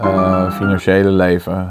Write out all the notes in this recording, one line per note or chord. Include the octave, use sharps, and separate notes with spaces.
G2 E3 G3 D4 F4 C6
D6
E6
E6
C3 F6